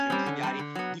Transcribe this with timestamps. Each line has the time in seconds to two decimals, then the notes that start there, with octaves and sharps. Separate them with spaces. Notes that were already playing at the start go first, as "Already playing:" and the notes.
Already playing: C#4
0.10 G3 C4
0.26 D3
0.43 G3 C4
0.59 D3
0.75 F#3 B3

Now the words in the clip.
genocidiari, di